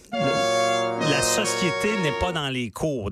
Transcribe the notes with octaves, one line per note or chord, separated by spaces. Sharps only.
A#2 F#3 C#5 F5
C5 D#5
A#4 C#5
F#2 F3 A#4 C#5